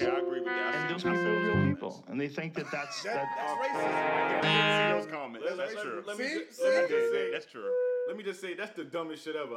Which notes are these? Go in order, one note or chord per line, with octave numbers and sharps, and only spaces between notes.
F4 F#4 C5
B3
F3 F4 C5
G2 D3 G3
G#5 A#5
F2 C3 D#3
D#3 G#3
C5
A#4
B4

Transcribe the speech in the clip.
okay, I agree with that. I and seen- those I saw people are real comments. people, and they think that that's That, that. that's oh. racism. I did, I did see those comments. Let- That's let- true. Let me, See? just, let me I just did, say that- that's true. Let me just say that's the dumbest shit ever.